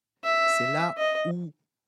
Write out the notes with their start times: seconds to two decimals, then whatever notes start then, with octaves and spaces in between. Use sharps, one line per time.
0.24 E5
0.97 D#5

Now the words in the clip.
C'est là où